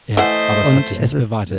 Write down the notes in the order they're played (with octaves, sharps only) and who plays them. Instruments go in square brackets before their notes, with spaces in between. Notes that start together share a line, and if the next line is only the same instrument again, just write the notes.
[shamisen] E3 F#5 [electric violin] A3 C5 [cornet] D#5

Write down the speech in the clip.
Ja, aber es und hat sich nicht ist, bewahrheitet.